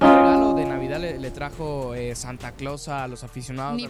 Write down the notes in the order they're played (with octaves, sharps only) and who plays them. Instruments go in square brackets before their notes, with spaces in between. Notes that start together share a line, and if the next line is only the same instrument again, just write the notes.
[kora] C#4 D#4 F4